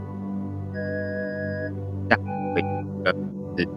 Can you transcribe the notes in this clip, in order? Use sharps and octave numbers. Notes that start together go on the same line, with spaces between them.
B4 D#5 G#6
B4 G5 G#5